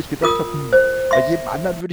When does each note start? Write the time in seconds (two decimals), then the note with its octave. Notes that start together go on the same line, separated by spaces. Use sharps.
0.22 F4 A#4 D#6
0.73 C5
1.11 E5 C6